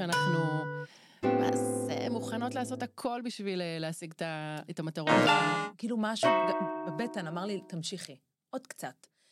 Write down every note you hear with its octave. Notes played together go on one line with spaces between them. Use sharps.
D3 B4
A2 B3 C4 D4 F4 G4
B1 A#2 D#4
G#3 D4 F5 A5
D#4 F#4 C5 E5